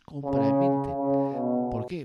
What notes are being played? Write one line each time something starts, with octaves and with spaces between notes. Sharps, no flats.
C#3
C#3
B2